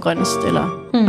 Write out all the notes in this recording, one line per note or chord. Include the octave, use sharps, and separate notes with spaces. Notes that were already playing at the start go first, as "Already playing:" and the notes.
F#1 A#3 E4 G4 A#4 C#5 D6